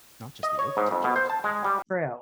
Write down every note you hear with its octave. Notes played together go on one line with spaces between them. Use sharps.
D#5
C#5
G#2
F2
B2
C5
A5
G#3
G3